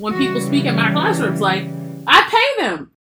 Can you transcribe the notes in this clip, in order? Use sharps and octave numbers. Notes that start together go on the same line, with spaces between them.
C#3 E3 G3 F#4